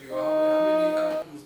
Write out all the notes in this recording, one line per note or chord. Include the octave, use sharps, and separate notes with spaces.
D#4